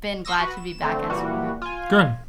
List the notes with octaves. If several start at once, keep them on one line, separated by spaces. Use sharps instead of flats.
C6 C#6 D#6 E6 A#6
F#4 B4
E7
D3 A3 C4
A#2 E3 G3 F#4
F4 G#5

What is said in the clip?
been glad to be back at school. Good.